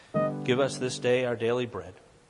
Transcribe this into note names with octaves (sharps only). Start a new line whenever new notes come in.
D3 G3 B3 D#5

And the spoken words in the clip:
Give us this day our daily bread,